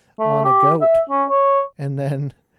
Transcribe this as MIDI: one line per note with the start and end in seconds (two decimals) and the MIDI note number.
0.19 0.42 57
0.45 0.71 67
0.81 1.00 76
1.10 1.24 61
1.30 1.60 73